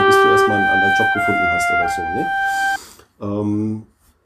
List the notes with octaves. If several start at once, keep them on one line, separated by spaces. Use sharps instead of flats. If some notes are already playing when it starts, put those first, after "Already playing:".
Already playing: G4
G5
F5
G5